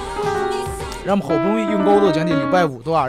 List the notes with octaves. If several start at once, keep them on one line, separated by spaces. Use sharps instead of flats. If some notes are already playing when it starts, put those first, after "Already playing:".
Already playing: G4
G#4
G4
F#4
G4
E4
D#4
D4
G4
D#4
C#4
C#4